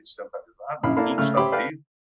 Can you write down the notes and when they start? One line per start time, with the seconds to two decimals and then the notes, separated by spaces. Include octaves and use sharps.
0.83 A#1 F#2 E4 F5 B5
0.96 A#3 D4 E4 A4 F5 B5
1.18 C#3 A3 F6
1.37 G4 C5 C#5 E5 B5 D6
1.52 A4 B4 D5 F5 G5